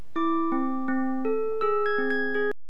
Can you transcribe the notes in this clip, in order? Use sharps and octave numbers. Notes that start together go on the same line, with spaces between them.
E4 D6
C4
C4
A4
G#4 E6
G#6
C4
G#6
G#4 G#6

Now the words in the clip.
como nosotros lo hacemos un poco más, no quiero decir y tal,